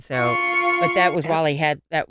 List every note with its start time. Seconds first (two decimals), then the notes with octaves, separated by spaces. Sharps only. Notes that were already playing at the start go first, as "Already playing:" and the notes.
0.15 F4 C#6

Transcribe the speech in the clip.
So, but that was while he had that.